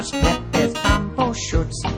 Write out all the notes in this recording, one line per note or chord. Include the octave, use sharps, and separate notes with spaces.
C#4
B3 D#4
A#3 C#4
D#4
C#4 E4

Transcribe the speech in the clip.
peppers, bamboo shoots,